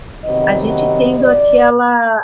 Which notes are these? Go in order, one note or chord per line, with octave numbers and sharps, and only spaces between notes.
C3 D#3 F#3 B3 D#5
D#5
D5